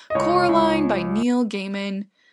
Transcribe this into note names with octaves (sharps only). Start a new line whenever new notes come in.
D#5
C#2 C#5
C#2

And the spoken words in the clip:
coraline by neil gaiman.